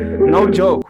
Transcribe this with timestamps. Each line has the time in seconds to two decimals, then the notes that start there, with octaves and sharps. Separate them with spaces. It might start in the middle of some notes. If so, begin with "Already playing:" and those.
Already playing: E2 G#3
0.20 G4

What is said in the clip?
no joke.